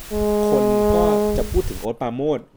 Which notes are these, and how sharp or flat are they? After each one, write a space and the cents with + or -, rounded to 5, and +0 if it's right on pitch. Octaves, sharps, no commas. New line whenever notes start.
G#3 +10